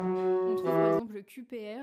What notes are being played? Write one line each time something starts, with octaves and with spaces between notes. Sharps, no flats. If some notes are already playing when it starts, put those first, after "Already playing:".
Already playing: F#3
F#4
E3 G4